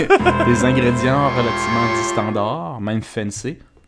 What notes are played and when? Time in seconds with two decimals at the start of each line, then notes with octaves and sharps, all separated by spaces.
0.19 E1 C5 E5
1.13 A3 F4 G4 C#5 C6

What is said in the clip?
des ingrédients relativement dits standards, même fancy,